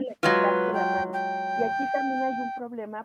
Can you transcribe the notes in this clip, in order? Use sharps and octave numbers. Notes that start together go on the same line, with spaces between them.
F#3 G#3 F4 B4
G5
G5